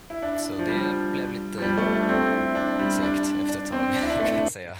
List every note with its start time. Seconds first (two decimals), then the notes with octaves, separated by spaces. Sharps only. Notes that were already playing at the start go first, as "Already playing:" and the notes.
0.10 E4
0.22 D4
0.59 F3
0.69 G3
1.58 F3
1.62 G3
1.77 A3
1.93 D4
2.09 C4
2.32 E4
2.55 D4
2.79 G3
3.03 D4
3.49 D4
3.72 C4
3.96 D4
4.03 E4
4.10 D4
4.19 A3